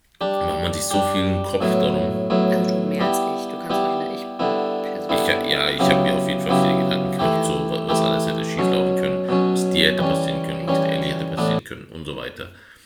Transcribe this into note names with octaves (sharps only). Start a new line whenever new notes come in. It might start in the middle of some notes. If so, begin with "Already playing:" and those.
G3 D4 G4
G3 D4 G4
A2 F#3 B3 E4
A2 F#3 B3 E4
G3 B3 E4 G4
G3 B3 E4 G4
D3 G3 B3 E4
D3 G3 B3 E4
C#3 F#3 B3 E4 G4
C#3 F#3 B3 E4 G4
E3 A3 E4 G4
E3 A3 E4 G4
B2 F#3 C#4
B2 F#3 C#4
E3 G3 C#4
E3 G3 C#4
A2 E3 B3 D4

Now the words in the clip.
macht man sich so viel Kopf darum. Also du mehr als ich. Du kannst ruhig eine Ich-Person. Ich, ja, ich habe mir auf jeden Fall viele Gedanken gemacht, Ja. so wa- was alles hätte schieflaufen können, was dir hätte passieren können, was Ja, der Ellie klar. hätte passieren können und so weiter.